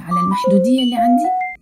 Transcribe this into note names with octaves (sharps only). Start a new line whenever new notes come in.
D6
B5
C5
F#7
F5
F#5
C7